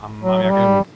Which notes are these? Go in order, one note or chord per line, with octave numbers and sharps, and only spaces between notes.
F#3
F#3
G3